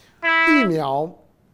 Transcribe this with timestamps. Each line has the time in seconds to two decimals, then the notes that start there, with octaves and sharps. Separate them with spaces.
0.24 E4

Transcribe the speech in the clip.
疫苗